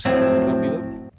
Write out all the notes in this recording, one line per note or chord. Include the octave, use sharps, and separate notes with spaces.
F2 A2 F#3 C4